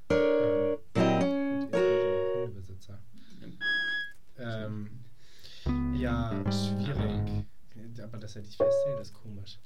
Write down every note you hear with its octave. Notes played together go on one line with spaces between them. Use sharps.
D4 A#4 C#5
A#2 F#3 C4 E4 G4 D#5
C#4
F#4 A#4 C#5
G#6
C#2 B3
G2
G#2 G3
G1 G#2
C#5